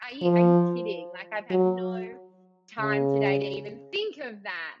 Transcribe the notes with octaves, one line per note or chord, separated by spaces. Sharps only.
F3
F#3
C#3